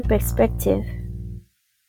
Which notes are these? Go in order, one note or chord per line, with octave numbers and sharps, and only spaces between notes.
A#1 G2